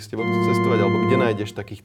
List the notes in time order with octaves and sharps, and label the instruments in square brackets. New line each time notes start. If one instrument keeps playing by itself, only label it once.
[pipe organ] A2 F#3 A#3 F4 C6